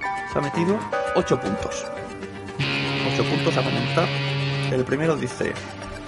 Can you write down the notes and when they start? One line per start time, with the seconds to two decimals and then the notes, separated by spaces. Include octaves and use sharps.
0.01 G5 B5 A6 C#7
0.53 G#2 A#5 B5
0.92 B4 C#5 D5 G5 D#6 F#6
2.60 C#3 F4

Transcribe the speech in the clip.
Se ha metido 8 puntos. 8 puntos a comentar. El primero dice: